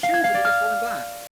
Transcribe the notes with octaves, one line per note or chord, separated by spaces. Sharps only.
F5
G#6
F5
D5
F6